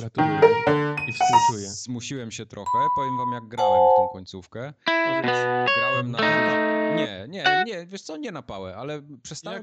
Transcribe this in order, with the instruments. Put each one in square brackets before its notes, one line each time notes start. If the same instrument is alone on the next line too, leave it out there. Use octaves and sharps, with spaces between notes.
[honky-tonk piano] D#3
A#4
D3
D#7
F#5
A#5
[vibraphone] B5
C5 F#5 G#5 A5
[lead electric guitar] E4
B2 B3
C#5
A3 D#4
F#4 F#5